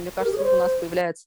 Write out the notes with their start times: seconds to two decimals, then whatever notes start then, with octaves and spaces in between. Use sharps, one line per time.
0.20 A#4
0.26 G4
0.32 G#4
0.38 C#5
0.44 C5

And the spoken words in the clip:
мне кажется, у нас появляется